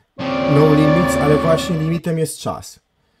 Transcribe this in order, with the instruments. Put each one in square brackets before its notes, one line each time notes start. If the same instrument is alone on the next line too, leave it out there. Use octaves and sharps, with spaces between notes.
[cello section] D#2 D5 [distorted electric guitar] C#3 F3 [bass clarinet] C4 [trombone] C#5